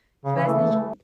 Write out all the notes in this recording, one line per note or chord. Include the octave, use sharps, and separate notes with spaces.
C#3
E3
A3